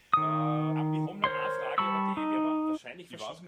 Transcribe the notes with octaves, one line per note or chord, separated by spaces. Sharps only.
D#3 D#6
A#4 C5 C#5 C6
G3 A5 B5 C#6 E6
D#4